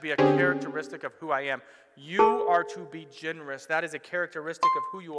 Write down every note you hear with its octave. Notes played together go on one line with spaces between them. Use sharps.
D3 C4 C#4 G4 G#4
G#4 A#4 A5
C6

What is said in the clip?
be a characteristic of who I am. You are to be generous. That is a characteristic of who you